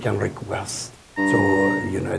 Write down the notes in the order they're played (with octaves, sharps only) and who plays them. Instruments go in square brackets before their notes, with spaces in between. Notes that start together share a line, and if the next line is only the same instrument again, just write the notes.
[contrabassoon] G2 [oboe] A#5